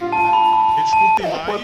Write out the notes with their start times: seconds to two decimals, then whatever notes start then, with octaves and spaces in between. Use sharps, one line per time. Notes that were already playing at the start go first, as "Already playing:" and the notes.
Already playing: F4
0.12 A5
0.25 A5
0.33 B5
0.53 B5
0.93 A5